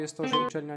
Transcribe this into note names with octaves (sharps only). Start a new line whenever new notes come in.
C4
B3 C6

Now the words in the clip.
jest to, że uczelnia